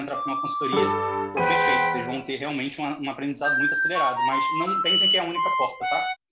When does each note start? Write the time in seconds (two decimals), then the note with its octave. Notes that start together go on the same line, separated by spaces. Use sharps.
0.13 D6
0.73 G2 A4
1.37 E2 B4 C5 G5 B5 D#7
3.45 G6
3.95 C#6
4.16 A#5
4.31 C6
4.66 E6
4.85 F#7
5.36 C6
5.81 F#5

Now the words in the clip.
entrar para uma consultoria, pô, perfeito, vocês vão ter realmente um, um aprendizado muito acelerado, mas não pensem que é a única porta, tá?